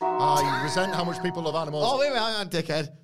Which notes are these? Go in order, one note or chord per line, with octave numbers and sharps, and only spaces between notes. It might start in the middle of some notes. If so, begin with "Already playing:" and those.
D#4 F#4 E5 C6